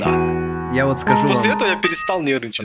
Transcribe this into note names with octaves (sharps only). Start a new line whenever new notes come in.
E2 F#4 D#7
G#3 A5 A#5
D#6 A#6 E7